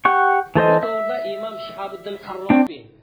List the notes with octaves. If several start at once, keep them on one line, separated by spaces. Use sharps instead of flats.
G4 F#5 C#6
E3 A4 C5 D#5
E5
C4 D4